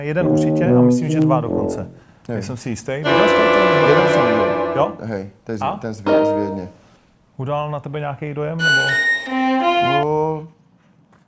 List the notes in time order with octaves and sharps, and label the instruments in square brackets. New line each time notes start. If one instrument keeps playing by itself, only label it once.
[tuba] D#2
B2
D#3
F1
[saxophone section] F#2 E3 F3 D4 E4 D5
[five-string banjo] D#4 A#4 D#5
[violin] F#6
A#6
C4
F4